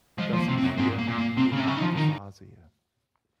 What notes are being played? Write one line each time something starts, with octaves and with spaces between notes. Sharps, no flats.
F3 G#3
F3
A#3
C3
C4
F#2
G#2 C4
A#3
A#2
A#3
C3 C4
C#3
C#4
C3
C#3 C#4
D#4
F3
D#3 D#4